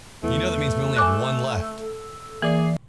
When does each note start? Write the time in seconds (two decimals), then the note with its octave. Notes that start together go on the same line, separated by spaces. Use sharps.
0.23 E2 E3 A3 B3
0.96 A4 G#5 D6 E6 F#6
2.42 E3 A#3 G#4 D5 C7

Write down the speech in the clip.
you know that means we only have one left.